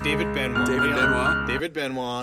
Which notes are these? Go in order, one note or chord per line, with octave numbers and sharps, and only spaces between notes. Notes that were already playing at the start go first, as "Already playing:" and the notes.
Already playing: C#2
G#3
B2 F6
F6
F6
C#2 F#6
F6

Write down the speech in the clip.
David Benoit. David We all- Benoit? David Benoit.